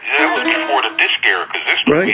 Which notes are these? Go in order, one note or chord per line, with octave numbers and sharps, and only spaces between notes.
D#4
F4
B3
E4
D#4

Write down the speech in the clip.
That was before the disc era, because this was Right.